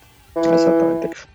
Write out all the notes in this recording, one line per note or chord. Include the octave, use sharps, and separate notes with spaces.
E3